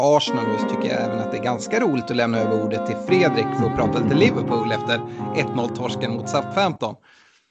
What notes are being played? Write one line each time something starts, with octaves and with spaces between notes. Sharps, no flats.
A#3 C#4 A#4
G#3 C4
G#3
G3 A#3
G#3 C4
F4
F4
A#3
G#3 C4 F4
F4
A#2 C#3 G4
C#3
C3 D#3
A#2 C#3
G#2 C3
A#2
A#2 G#4
A#2
G#2 C3 G#4
A#2
A#2
A#2
G#2 C3
F4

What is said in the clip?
Arsenal nu så tycker jag även att det är ganska roligt att lämna över ordet till Fredrik för att prata lite Liverpool efter 1-0-torsken mot Southampton.